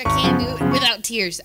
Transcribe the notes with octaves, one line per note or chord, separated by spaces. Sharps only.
G#1 C#6
F#2 C#3 F3 B3
G#1
F#2 C#3 F3 B3
C#6